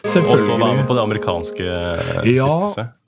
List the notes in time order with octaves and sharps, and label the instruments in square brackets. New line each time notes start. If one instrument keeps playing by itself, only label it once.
[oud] G#3 A#3 C4